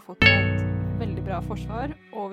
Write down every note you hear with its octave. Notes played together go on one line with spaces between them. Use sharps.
B1 G2 D#3 B3 A4 C#5